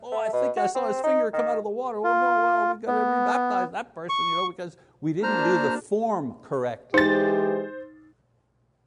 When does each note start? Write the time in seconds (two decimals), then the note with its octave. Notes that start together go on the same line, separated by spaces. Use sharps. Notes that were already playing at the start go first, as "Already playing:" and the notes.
0.12 A3
0.33 B2
0.57 F#4
0.75 C4
1.03 D#4
1.33 D#3
2.04 F4
2.87 B3
4.09 C#6
5.23 A#3 D4 F#4 C5 A#5 F6
6.94 E3 G#3 D#4 G4 C5 A6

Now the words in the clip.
Oh, I think I saw his finger come out of the water. Oh no, well, we've got to rebaptize that person, you know, because we didn't do the form correctly.